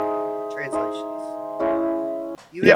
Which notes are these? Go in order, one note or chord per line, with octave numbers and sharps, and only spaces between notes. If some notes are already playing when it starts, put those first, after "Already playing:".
Already playing: D#4 G#4 C5 E5
D#4 G#4 C5 E5
G#3 C#4 E4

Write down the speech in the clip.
Translations. You yeah.